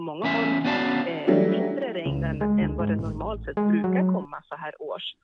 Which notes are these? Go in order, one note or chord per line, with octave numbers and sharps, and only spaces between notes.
E2 C#4 E5
B3 C#4 F#4 D5 F5 A5
E3 F#3 G3 A3 D4 E4
C#2
G#3
D2
G#2
A1
G#3
F#3